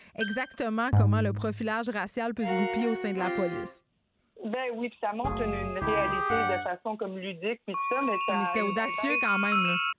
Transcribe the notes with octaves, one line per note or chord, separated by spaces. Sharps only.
G6
G#2
F#4 A#4 F5
F#4
C4 F4 G4
F#1 A3 G#4
C#2 D3 E4 G4
G#4
G2 F#5
C#6
E7
F7
C#7
D#7
F6
E6
E7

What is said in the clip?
exactement comment le profilage racial peut se goupiller au sein de la police. Ben oui, puis ça montre une, réalité de façon comme ludique, puis tout ça, mais ça. Mais c'était audacieux quand même, là.